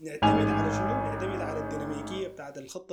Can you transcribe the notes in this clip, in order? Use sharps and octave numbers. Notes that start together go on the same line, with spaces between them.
A1 G#2 G#5 F7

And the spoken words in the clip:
نعتمد على شنو؟ نعتمد على الديناميكية بتاعت الخط